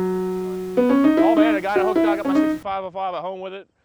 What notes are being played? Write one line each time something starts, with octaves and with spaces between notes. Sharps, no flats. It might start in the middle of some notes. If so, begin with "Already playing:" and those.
Already playing: F#3
B3
C#4
D#4
E4
D#4
F#4
E4
C#4
D#4